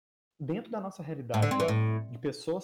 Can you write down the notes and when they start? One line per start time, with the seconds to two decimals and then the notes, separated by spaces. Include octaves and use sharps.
1.34 A2
1.42 D3
1.51 C4
1.60 E3
1.68 A2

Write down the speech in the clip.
dentro da nossa realidade já, de pessoas